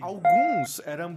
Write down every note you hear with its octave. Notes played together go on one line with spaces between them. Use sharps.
F5